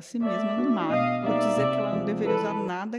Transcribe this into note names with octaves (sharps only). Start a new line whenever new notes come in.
A3 D5 E5
D4 F#4
B2 D#5 F5
G3 A#3 D#4 D5 E5
C3
F3 G#3
E3 A4 B4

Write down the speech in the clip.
si mesma no mar por dizer que ela não deveria usar nada